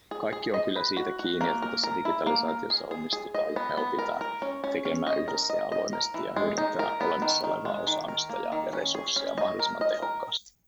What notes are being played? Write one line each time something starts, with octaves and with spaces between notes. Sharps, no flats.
G#4
G#4
D#5
B4
F#4
F#4
A#3
A#4
A#4
E4
A#3
A#4
G#4
G#4
G#4
D#5
B3
B3
A#4
A#4
C#4
C#4
C#4
D#5
A#4
D#5
D#5
A#4
E3
G#3
D#4
A#4
B3
D#3
D#3
G#3
D#3
A#4
A#3
D#3
C#4
G#4
C#4
D#5
A#4
D#5
A#4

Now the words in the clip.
kaikki on kyllä siitä kiinni, että tässä digitalisaatiossa onnistutaan ja me opitaan tekemään yhdessä ja avoimesti ja hyödyntää olemassa olevaa osaamista ja, ja resursseja mahdollisimman tehokkaasti.